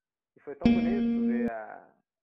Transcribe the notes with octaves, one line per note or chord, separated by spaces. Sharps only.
A#3